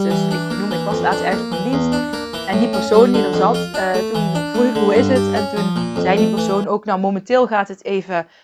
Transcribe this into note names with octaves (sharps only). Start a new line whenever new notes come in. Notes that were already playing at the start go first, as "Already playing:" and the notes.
Already playing: G3
E3
D4
A#3
E3
F2
D4
A#3
E3
E2
D4
A#3
E3
A2
C#4
G3
D3
F2
F4
D4
A3
E3
D4
A3
D3
G2
G4
C#4
F3
A#2
F2
A3
E3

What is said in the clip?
Dus ik benoem, ik was laatst ergens voor een dienst. En die persoon die er zat, toen vroeg ik hoe is het? En toen zei die persoon ook, nou momenteel gaat het even